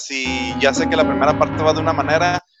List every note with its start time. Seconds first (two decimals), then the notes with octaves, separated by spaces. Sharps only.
0.25 E2 C4
0.50 B2
0.76 E2 C#4
1.02 G3 C#4
1.28 G#1
1.53 G#2
1.78 G#1 D4
2.05 D#3